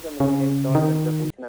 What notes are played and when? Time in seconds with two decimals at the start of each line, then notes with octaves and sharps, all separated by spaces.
0.20 C#3
0.75 D#3